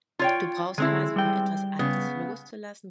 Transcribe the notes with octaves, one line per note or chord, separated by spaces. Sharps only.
F4 C#5 G5
D3 G#3 C4 E4
G3 G5
C#3 B3